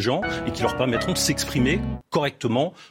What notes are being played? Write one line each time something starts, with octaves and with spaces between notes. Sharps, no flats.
E1 C2 A#2 E3 F#5
D4 F#4 A#4
C#2 G#2 C#4 D#5 E5
C2 B2 A3 B3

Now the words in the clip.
gens et qui leur permettront de s'exprimer correctement